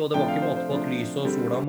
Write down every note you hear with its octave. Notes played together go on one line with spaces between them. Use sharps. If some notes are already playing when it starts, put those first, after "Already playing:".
C3 F3 A3 D4 G5
F5
C5
C5
C3 F3 A3 D4
D3 G3 C4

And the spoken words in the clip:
og det var ikke måte på at lyset og sola og